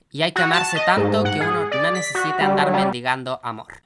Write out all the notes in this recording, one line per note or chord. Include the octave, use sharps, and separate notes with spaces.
F#4
A5
D#5
G#2
F#5
G#4
D5
B6
F#4
G3
F#3
G3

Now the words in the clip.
y hay que amarse tanto que uno no necesita andar mendigando amor.